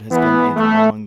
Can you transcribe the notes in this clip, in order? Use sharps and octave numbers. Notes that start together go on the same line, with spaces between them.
E3 B3
A3